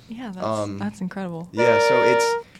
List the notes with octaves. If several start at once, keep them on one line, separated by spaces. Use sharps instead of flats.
A#4 D5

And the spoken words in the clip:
Yeah. That's Um, that's incredible. Yeah, so it's